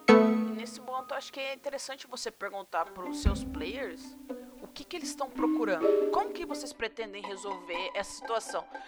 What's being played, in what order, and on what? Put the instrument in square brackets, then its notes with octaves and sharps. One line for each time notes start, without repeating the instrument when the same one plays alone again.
[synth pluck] A3 B3 E5 C#7
[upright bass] C4
[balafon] C4 D#4
E4 G4 G#4 D5 D#5